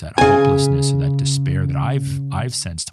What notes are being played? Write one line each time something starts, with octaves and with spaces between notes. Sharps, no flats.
C#3 G#5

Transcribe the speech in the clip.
that hopelessness or that despair that I've I've sensed